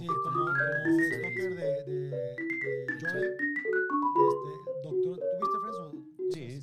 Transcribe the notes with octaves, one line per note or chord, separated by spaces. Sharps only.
G4 A#4 D6
D6
F4 D#6
F6
G#6
A#4 D5 G6
G#6
E4 A6
A#6
G4 A#4 B6
C7
F#4 B6
A4 C#5
F#4
B4 D5
E4 B6
C7
G#4 B4 B6
D#4 A6
G#6
F#4 A4 D5
A6
D4 A#6
B6
F#4 A4
F#6
D4 C#6
B5
F4 G#4 B4 B5
C6
G4
C5
F#4
A#4 C#5
G4 D6
A#4 C#5
D#4
F#4